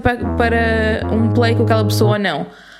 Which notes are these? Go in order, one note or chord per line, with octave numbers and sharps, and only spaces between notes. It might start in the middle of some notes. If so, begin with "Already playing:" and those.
F2
E2
F2
G#2
A#2